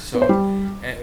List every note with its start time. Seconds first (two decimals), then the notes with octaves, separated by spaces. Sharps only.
0.14 B3
0.22 C5
0.29 G3